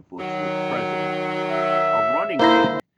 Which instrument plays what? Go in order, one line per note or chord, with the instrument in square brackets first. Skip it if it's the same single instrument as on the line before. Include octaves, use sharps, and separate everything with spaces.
[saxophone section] D#3 F#3
[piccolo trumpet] E5
[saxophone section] D3 D#4 C5 [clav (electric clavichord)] A#3 E4 A#5